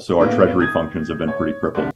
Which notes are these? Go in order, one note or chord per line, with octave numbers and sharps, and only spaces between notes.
A2 C#3 A#3 B3
D#3 D#6 G#6
C#5
C2 D3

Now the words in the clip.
So our treasury functions have been pretty crippled.